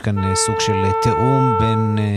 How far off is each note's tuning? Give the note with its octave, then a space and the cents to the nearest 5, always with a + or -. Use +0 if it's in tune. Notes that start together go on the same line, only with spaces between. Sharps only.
A4 +25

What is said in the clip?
כאן אה, סוג של אה, תיאום בין,